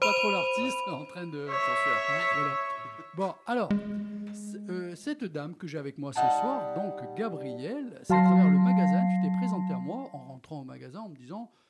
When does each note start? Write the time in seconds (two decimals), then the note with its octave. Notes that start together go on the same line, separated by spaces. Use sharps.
0.02 C5 B5 D#7 F7
1.50 C#5 E5
3.70 G#3
6.15 G3 D#4 F#5 A5
8.10 F#3 F5 A5 C6 A#6 C7